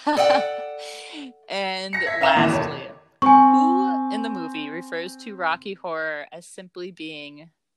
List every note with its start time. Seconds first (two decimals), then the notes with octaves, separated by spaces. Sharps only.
0.17 A4 D5 D#5 F#5 G5
1.93 A#6 C#7
2.06 E5 G#6 B6
2.21 C#4 E5 F5 A#5 E7 F7
2.36 G#1 D#2 A#2 E3
2.49 F2 C3 C#5
3.22 C4 G#5 C#6